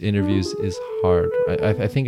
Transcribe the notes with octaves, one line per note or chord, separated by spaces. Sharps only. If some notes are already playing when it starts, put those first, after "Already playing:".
D4
F4
G#4
A4
B4
A4
B4
A4
A4
B3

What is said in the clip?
interviews is hard. I, I think